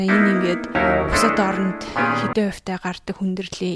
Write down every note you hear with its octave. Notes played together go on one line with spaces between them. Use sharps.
A#3 B3 D#4 E4
D#2 F#3 C#4 D#4 E4 A#4
G#3 A3 D4 E4 G#4 A4
A#2 D#3 B3 C#4 G4 G#4